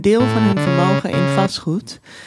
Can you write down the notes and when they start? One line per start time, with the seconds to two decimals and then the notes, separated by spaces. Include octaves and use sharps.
0.20 A2
0.57 D3
0.66 C#3
1.13 C#3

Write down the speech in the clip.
deel van hun vermogen in vastgoed.